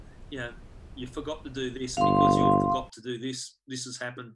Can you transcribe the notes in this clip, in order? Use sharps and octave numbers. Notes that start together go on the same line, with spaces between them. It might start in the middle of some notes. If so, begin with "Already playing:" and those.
G1 F5 C6